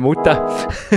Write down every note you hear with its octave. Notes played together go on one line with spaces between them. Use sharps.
D#3 G#3 B3 E4 G#4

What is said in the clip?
Mutter.